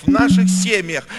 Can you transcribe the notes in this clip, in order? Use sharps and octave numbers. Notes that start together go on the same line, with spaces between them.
C#4
C#4
F#3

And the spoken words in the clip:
в наших семьях,